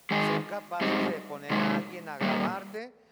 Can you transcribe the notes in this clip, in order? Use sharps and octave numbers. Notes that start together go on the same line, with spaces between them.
D#3 G#3 D#4 G#4
G#2 G3 C4 D#4
C3 D#3 G#3
A#2 G3 A#3